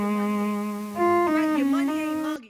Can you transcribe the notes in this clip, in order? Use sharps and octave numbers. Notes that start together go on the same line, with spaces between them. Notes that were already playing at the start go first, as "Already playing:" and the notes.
Already playing: G#3
F4
D#4
C#4
D#4